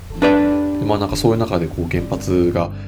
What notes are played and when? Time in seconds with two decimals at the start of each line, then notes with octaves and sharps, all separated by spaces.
0.22 D4 B4 D5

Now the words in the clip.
でまあなんかそういう中でこう原発が